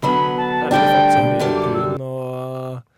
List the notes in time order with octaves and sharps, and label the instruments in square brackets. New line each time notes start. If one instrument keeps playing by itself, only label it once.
[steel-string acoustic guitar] D3 F#3 B3 [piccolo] B5
[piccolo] A5
[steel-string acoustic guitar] D2 D3 G3 D4 [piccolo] G5
[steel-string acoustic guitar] F#2 D3 G3
[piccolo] D6
E6